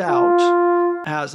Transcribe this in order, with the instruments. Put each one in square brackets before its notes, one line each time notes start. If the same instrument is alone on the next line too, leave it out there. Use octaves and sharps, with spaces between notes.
[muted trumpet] F4